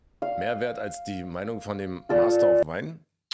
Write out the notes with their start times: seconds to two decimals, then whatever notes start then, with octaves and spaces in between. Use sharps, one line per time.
0.22 F5
2.09 F4 A4 D5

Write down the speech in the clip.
mehr wert als die Meinung von dem Master of Wine?